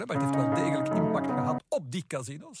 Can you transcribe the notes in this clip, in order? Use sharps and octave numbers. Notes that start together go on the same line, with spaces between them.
C#3 C#4
D#4
C#3
D#4
F#2 A3
F#2
C#4
C#3 B3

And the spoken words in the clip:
Hè? Maar het heeft wel degelijk impact gehad op die casino's.